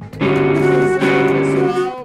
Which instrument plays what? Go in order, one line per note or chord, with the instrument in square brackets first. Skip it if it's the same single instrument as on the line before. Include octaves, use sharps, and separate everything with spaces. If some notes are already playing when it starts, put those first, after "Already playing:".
[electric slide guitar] D3 G3 C#4 [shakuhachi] F#4
[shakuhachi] E4
F#4
[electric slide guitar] D3 G3 C#4 [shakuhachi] F#4
[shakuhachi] F#4
F#4